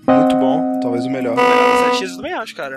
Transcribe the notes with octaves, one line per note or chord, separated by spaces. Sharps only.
C4 D#5 F#5
B3